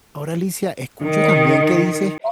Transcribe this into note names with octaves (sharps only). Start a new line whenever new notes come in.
D#3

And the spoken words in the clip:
Ahora, Alicia, escucho también que dices